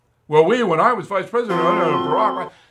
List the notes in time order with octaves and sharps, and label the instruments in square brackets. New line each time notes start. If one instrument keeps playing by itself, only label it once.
[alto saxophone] F3 [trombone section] C4 F#4 A4 [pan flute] C6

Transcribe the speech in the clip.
Well, we, when I was vice president, I know Barack.